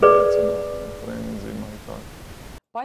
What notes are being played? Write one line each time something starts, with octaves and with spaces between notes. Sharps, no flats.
G#4 B4 D5